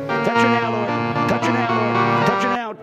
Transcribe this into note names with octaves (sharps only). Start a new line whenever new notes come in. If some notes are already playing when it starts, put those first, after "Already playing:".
A#3 G4
A#2 A#4
A#2
A#2 D4
A#2 D4
A#2 E4
A#2 F#4
G3 F#4
B4
G3 A#4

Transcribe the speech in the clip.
Touch her now, Lord. Touch her now, Lord. Touch her now.